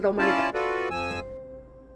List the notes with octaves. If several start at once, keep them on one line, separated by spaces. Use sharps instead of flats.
C#4 E4 F4 D5 A5
F4 F#4 A4 B4 D5
F2 F3 G#5 E6